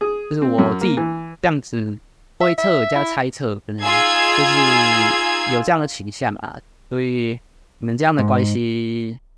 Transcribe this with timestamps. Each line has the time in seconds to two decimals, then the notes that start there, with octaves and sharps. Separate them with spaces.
0.01 G#4
0.42 C4
0.58 F#2
0.81 A#3
0.97 E3
2.41 E5
2.58 E5
2.95 E4
3.83 D#4 F4 G#4 E6 G#6 C7
8.18 G#2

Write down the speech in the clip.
就是我自己这样子推测加猜测，可能就是有这样的倾向啊。所以你们这样的关系